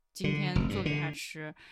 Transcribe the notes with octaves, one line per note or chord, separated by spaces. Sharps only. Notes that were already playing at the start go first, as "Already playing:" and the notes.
D3
F1
G2
D3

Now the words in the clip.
今天做给他吃，